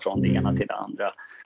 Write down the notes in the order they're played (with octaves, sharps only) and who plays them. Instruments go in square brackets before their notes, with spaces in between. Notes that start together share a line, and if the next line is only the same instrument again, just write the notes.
[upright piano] F2 C3 G3